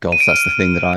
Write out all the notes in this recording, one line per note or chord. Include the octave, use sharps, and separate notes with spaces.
D#7
D7
F6